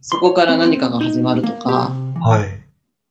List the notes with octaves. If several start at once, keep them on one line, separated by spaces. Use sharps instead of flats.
C6
C#5
C4
C4
D#4
A#3
G4
C3
E3